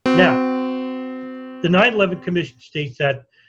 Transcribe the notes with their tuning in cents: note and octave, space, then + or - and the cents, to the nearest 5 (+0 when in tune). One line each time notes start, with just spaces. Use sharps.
C4 -25 F#4 -5